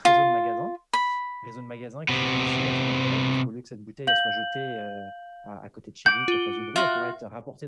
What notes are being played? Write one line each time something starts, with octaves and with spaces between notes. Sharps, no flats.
F4
B5
C3 B3
F5 G6 F#7
F#5 D6 G6
F4 G7
F4 F#4 E5